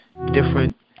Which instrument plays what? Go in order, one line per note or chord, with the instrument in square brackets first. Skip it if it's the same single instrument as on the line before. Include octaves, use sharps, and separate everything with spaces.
[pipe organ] E2 C3 E3 F#4